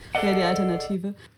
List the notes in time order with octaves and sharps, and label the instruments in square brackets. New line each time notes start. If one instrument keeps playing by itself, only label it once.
[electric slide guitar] G#4 A4 C5 D5 D#5 F#5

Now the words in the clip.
wäre die Alternative.